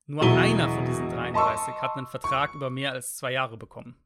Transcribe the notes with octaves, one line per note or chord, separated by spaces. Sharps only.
E1 B2 F#3 E4 D#7 G7
D#5 A5 C6 C#6 E6
C#6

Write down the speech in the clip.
Nur einer von diesen 33 hat einen Vertrag über mehr als zwei Jahre bekommen.